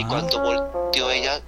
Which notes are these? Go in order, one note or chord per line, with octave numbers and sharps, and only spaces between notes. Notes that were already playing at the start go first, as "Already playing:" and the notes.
C4
C#4
F3
D#2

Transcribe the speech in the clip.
Ajá. cuando volteó ella